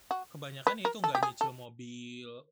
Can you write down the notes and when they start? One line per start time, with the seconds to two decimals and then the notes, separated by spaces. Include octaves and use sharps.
0.11 F#4
0.67 B4
0.85 A#4
1.04 A4
1.15 G4
1.23 G#4
1.41 A4